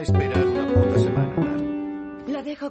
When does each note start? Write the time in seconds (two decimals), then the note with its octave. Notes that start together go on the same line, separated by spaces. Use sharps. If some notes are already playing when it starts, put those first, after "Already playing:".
Already playing: E4
0.08 G2
0.14 F#2 G4
0.34 F#2 F#4
0.55 C#4
0.68 B3
0.76 F#2
0.82 G3
0.95 A2 F#3
1.07 G3
1.17 C#3
1.37 E3
1.42 D4